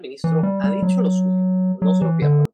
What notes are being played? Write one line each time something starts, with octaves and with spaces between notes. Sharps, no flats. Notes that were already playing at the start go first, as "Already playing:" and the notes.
E3
G3
G3
F#3
F#3
E3
D3